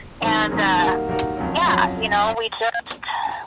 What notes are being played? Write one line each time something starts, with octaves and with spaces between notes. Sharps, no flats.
F#2 D#3 G#3 C4 D#4
F#2 D#3 G#3 C4 D#4
G3 A#3 D#4 F#4 A#4
G3 A#3 D#4 F#4 A#4
F2 C#3 F#3
F2 C#3 F#3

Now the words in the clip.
and uh, yeah, you know, we just